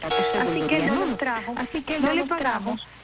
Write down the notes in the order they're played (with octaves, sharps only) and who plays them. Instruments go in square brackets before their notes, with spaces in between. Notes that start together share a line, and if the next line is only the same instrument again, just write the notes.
[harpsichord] E4 A#4 C#5 F#5 G#5 B5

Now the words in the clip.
Así que no los trajo, Así que no no le los pagamos,